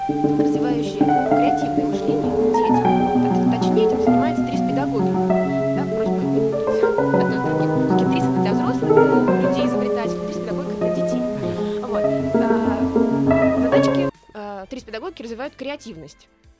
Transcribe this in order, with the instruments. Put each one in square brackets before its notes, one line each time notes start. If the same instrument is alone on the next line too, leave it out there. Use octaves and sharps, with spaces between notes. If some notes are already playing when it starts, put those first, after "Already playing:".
Already playing: [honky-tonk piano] G5
D3
D3
D3
D3
D3
G3
D3 G5
F#5
C4 G5
E5
D3 F5
D3 F#5
D3 F5
D3
G3
D3
E2
A3
A3 A#5
A5
B2 G#5
F#3 G5
E2
B2
F#3
B2
F#3
A3
E2
B2 F5
B2
B2
F#3
C#3
C#3
F#3
F#3
F#3 E5
C#3
C#3
F#3
A3
F#3
C#3
A3
A3 D5
A3 C5
A3 A#4
C#3 B4
F#3 B4
C3
D#3
D#3
C3
F#3
C3
C3
F#3
B3
C3
D#3
A4
C3 A#4
B3 A#4
F#3 C5
C3 C#5
B3 D5
G#3
G#3
F3
G#3
F3
F3
G#3
F3 D#5
F3
B3
G#3
F3
G#3
G#3
G#3
D#5
C#3 E5
F2
A#3
A#3
F2
F2
A#3
C#3
F2 E5
F2 D#5
F2 D#5
C#3 C#5
C#3 C5